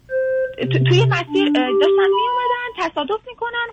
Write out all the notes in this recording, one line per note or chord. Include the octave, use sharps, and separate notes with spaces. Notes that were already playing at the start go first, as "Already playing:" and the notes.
C5
C3
D4
G4
B5